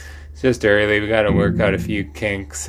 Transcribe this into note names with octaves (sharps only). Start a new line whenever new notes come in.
E2 A2 F3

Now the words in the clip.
it's just early. We got to work out a few kinks.